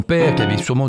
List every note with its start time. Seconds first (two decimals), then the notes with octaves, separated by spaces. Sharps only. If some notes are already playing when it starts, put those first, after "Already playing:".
0.20 C#3 F3 D#4
0.40 F#5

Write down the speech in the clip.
père, qui avait sûrement